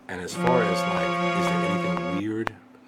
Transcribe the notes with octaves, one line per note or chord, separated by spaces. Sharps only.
F3 C#5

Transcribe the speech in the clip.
And as far as like, is there anything weird